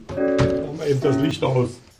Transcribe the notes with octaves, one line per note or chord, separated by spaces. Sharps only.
C#5
C#4 F#4 A4 D5
C#4 E4 G4 E5